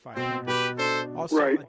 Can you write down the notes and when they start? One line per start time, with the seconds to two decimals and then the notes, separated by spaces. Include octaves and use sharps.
0.16 B2 C4
0.47 B2 G4 B4
0.78 D4 A4 C5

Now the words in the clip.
500. Also, Right.